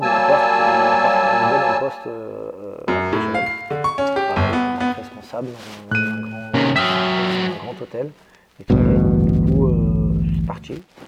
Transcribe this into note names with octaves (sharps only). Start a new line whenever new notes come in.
F#3 G3 A#3 G#5 A5 E6
F#2
A2
F5
C7
D3
C#6
C#4
G4
G1
B3
B3
A2 F#6 D#7
C3 D#3 A#3 C#4
F#3 E5 G5 D#6 F6 B6
A1 D2 G2 B2